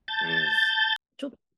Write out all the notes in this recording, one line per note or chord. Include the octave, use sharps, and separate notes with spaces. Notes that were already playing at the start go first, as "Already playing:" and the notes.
A5 G6 A6